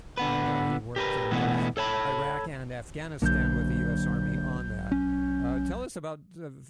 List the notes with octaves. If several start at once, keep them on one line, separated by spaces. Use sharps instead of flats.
D3 B3 B4
G4 A#4 B4
B2 E3 A3 B3
A4 C#5 A5 B5
B1 D3 F#3 A#3 G6
C#4